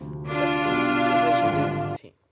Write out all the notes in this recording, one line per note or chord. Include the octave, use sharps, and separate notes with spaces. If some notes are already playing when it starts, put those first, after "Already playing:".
Already playing: D2 C3 F3
D4 F4
B1 B2 G3 B3
G#1 G2 D3 F3